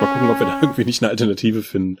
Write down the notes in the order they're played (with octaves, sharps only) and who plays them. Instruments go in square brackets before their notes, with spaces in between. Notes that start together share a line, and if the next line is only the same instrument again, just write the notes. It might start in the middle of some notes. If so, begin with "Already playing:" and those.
Already playing: [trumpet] C#4